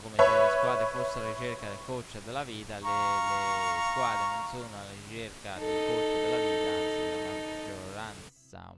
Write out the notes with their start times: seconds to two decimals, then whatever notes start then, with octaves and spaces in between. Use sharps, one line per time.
0.19 B4 C#5 E5
2.84 F5 A#5 C#6
5.60 D#4 A4